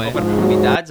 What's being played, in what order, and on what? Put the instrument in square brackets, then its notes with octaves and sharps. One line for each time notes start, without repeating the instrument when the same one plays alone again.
[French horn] G#2 [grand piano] F3
[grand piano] F#3